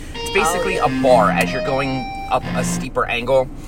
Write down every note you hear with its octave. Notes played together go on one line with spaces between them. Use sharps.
A#4
C3
F2
D#5
G5
B2 F3